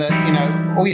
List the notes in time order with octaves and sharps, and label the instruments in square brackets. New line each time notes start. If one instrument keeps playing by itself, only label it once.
[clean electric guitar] E3 F#3 G3 D#4 E4 G4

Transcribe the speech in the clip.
that you know all you